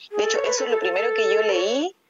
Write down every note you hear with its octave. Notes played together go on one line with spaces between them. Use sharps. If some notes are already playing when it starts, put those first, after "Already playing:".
G#4
A4
C#5
B4
A4
A4
A4
A4
C#5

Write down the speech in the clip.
De hecho, eso es lo primero que yo leí